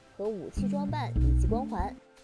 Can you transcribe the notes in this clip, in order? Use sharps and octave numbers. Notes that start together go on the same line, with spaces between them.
D3 G3
A#2
B1
A3 D4
B3 C4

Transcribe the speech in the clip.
和武器装扮以及光环。